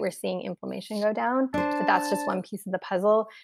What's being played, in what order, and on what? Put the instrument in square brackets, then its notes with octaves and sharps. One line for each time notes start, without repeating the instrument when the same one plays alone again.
[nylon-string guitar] D4 C5 [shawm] A5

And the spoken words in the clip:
We're seeing inflammation go down but that's just one piece of the puzzle.